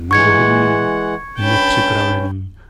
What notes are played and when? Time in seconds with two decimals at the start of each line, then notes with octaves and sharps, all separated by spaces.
0.11 E3 G#3 F#5 C#6 G#6 C#7
1.40 G2 C#4 G5 A5 B5